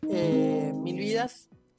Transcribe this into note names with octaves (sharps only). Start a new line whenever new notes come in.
D#4
G#3
D#3
C4